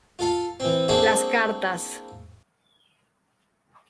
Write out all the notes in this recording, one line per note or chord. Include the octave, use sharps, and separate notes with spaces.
F4 A4 F5
E3 C4
A#3 C4 D4 E4 F#4 G#4